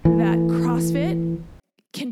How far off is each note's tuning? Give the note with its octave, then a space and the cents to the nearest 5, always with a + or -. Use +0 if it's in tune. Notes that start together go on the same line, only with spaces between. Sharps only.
E3 +20 A3 +45